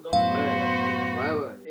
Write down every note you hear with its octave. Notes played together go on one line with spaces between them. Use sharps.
F#2 A2 B3 F#4 C5 F5